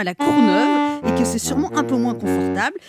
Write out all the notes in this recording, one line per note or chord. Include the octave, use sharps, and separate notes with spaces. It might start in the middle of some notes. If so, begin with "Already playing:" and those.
D4
F2
E2
A#2
F#2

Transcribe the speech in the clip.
à la Courneuve et que c'est sûrement un peu moins confortable.